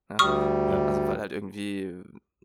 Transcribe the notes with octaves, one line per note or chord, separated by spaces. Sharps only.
D2 G3 C#6 D#6 F6